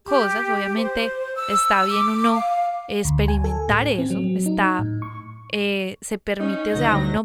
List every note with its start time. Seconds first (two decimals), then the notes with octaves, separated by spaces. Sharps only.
0.05 G4
0.76 C5
1.35 E6
1.88 D6
2.33 F5
3.05 D2
3.28 G#5
3.44 A4
3.68 A2
3.98 C4
4.10 F#3
4.46 D#4
4.79 A2
5.02 C#6
6.40 C#4 D#4
6.72 D2 F#3 A#6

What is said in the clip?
cosas, obviamente está bien uno experimentar eso, está, eh, se permite, o sea, uno